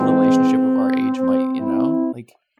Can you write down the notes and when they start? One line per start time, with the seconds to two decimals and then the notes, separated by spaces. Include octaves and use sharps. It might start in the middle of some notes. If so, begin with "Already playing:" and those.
Already playing: G#2 E3 G#3 C4
1.14 C4
1.60 C4 E4